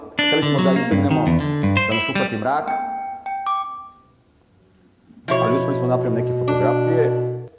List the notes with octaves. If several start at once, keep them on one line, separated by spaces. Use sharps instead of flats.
D4
D3
F#3
A#3
G2
D#3
E2
D3
G2
C5
E4
G3
G5
G5
D6
B2 F3 E4 C#5
D4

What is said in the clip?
hteli smo da izbegnemo da nas uhvati mrak, ali uspeli smo da napravimo neke fotografije,